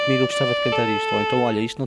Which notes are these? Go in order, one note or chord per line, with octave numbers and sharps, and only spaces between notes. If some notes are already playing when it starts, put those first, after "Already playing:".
Already playing: D5
D5
A4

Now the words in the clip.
comigo, eu gostava de cantar isto. Ou então, olha, isto não